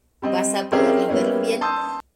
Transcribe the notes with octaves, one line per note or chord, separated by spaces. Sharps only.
G3 C4 D#5
C4 C#4 E4 G4 G#4 A#4
G3 A#3 B3 C#4 E4
A5 C6 D#6 E6 G6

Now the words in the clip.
vas a poderlos verlos bien